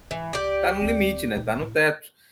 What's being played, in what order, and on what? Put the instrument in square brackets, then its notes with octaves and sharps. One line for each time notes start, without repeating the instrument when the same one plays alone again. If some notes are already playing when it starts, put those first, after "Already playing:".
[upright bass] G#2 [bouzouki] E3
[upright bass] C#2 [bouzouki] G4 D5
[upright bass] D2 C4
A#2 D#4
A2 C#4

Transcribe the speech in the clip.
está no limite, né? Está no teto.